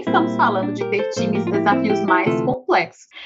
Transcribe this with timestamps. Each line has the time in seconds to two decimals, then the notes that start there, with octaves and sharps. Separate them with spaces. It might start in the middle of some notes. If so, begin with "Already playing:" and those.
0.07 A#2 G3 A#3 C4 E4
0.63 D4
0.81 G4 A#4
0.99 A4 C5
1.16 A2 F3 A#3 A4 C5
1.35 G4 A#4
1.47 F4
1.54 E4 G4
1.72 C4 E4
1.90 E4 G4
2.08 E4 G4
2.26 D2 C3 E3 A3 F4 A4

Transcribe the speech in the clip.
estamos falando de ter times e desafios mais complexos.